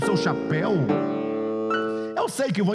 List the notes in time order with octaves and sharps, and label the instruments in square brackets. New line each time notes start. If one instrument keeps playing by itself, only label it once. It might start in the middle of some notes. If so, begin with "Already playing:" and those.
[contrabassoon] A1 [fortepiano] A#4 F6
[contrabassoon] A2 [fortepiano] D3 G3
[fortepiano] E6 F#6